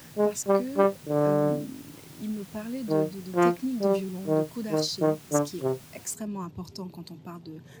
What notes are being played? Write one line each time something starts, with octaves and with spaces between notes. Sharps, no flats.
G#3
G3
G3
D3
D#3
F3
G3
D#3
D#3
D#3
D3
C3